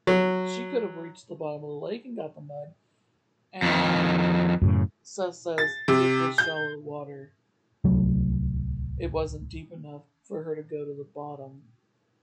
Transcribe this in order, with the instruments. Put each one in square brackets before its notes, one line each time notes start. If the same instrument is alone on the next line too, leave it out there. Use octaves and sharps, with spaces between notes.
[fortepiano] F#3
[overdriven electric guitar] F2 D#3
[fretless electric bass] F#2 A2 C#3
[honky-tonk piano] A6
C3
G6
[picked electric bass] D1 C2 A2 F#3